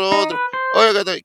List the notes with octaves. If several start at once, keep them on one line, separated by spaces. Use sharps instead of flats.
D#4
B4
C5